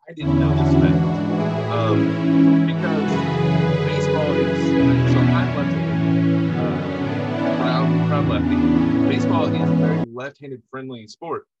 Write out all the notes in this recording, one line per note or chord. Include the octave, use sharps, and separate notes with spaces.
E2 D3 C#4 E4
D4 F#4
G#2 E3 D4 F#4
A2 E3 E4 G#4
G#2 E3 C#4 E4
G#2 E3
F#4 A4
F#2 C#3 E3 G#4 B4
F#2 D3
F#2 C#3 E3 G#4 B4
E2 B2 C#4 E4
B3 D4
F#2 E3 C#4
A2 E3
F#2 D3 B3
C#4
A2 E3 B3 D4
C#4 E4
A2 E3 D4 F#4
D4 F#4
E2 C#3 E3
B3 D4
A2 E3 C#4
B3
G#2 E3 B3
C#4